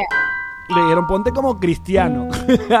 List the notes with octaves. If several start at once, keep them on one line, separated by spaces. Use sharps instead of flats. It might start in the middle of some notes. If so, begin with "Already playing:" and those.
B5 C6 F#6 G6 B6
A#5 D6 F6
E2
E2 B3